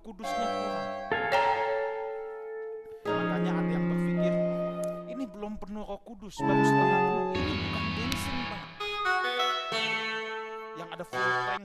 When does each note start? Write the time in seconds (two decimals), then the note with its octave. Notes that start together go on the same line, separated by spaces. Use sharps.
0.24 G2 C#5 E5 F5 G5
1.12 A4 F5 G#5
1.32 C#5 G5 A#5
3.05 F3 C#4 D#4 G#4
4.15 D#5
6.39 C#3 G#3 E4 A5
6.80 F#3 G#4
7.35 E2 G2 E3 C#5
8.80 G#4
9.05 F#4
9.24 B3
9.39 E5
9.72 A3
11.13 B2